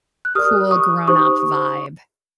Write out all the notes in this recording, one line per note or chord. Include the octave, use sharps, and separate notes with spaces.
F#6
G4 A#4 D5 D#6 F6
C#6 D#6
D#4 G4 C5 C#6 D#6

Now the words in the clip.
cool grown up vibe